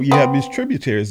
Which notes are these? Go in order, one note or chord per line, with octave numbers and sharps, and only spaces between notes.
B3 C4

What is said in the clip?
you have these tributaries